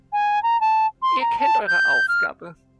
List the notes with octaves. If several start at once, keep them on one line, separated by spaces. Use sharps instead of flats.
G#5
A#5
A5
C6
A#5
A5
G6
F6